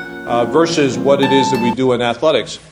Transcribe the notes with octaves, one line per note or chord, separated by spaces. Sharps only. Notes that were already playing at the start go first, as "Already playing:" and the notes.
Already playing: F3 A#3 C#4 F4 F#5
F3 A#3 C#4 F4
E3 G3 C4
A5
E3 G3 C4 A5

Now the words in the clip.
uh, versus what it is that we do in athletics.